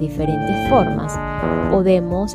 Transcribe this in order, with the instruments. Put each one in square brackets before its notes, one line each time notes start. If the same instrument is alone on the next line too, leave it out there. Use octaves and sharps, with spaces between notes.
[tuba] A2 [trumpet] G5
[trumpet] G#3
[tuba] E2